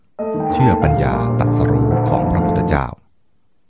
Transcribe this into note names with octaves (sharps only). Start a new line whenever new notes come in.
A3 D#5
D#3
G5
D#2
A5
A3
A#1 F5
G3
A#2
A#1
D3
A3
A3
D2
D#3 F5
F2
A3 F5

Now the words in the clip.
เชื่อปัญญาตัดสรู้ของพระพุทธเจ้า